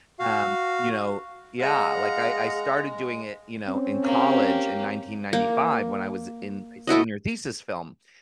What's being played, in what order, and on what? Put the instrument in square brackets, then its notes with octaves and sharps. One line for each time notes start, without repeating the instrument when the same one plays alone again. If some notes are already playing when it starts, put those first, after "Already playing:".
[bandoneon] F#4 F5
[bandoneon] G#3 [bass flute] G#4 [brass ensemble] F5 [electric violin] F#5 A#5
[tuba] C4 [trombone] C#4
[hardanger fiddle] A#3 G4
[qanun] A#3
A3 E4 F#4 D#5